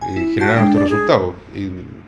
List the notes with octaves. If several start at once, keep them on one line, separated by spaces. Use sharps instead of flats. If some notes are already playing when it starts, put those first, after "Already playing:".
G#5
E4
F#4 A5 G6 C7
G#3 D4 G5
D5
G#4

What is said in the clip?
generaron estos resultados.